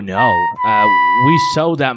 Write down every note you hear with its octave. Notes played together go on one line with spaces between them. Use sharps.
A#5
B5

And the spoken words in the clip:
no, uh, we saw that